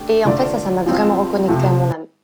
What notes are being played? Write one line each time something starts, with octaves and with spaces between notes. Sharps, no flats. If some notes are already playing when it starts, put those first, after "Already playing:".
Already playing: A3 D4 G4
D3 A3 F4 D5
F3 C4 F4
C3 F3 A3 C4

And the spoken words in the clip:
Et en fait, ça, ça m'a vraiment reconnecté à mon âme